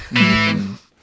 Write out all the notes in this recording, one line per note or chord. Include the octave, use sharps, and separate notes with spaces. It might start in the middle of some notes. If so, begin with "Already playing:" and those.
E3